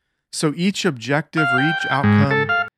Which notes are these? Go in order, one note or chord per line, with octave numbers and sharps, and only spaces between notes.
F5
G5
G5
G#2
A4
F5